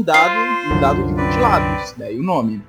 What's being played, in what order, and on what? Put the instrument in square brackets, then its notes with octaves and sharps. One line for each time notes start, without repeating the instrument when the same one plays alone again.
[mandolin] F4 [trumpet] C5
[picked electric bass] C2 F#2 D3
[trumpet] C4 [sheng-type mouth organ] B4 D5